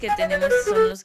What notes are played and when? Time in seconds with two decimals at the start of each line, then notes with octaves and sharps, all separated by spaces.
0.08 G#5
0.20 E5
0.31 D5
0.41 C#5
0.50 B4
0.66 G#4
0.75 A4